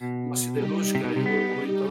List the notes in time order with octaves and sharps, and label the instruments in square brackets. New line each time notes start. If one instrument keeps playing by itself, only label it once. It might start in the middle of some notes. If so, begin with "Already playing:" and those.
Already playing: [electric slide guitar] B2
[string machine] G3 D#4 G4
[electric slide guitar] C3
B2
C3
B3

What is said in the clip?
numa siderúrgica, ou, ou então